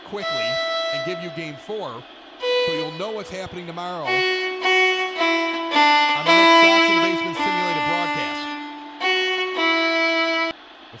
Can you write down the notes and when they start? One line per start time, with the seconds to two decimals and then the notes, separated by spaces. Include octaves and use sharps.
0.21 E5
2.41 B4
4.06 F#4
4.62 F#4
5.16 E4
5.71 D4
6.26 E4
7.36 D4
9.01 F#4
9.56 E4